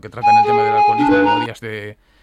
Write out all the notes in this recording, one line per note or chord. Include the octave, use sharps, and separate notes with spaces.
G#5
G#4
G#5
D4
B4
A#5